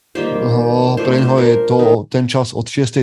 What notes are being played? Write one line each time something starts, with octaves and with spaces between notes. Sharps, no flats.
D#3 G3 A#3 F4 C5
F3 A3 D4 C5
C5
A#4
D#3 A3 D#4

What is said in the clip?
pre ňoho je to ten čas od 6.